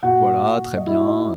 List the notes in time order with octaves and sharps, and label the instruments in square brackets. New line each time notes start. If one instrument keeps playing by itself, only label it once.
[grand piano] A#2 F#4 F#5
D#5
E4 E5
D#4 D#5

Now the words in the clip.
voilà, très bien.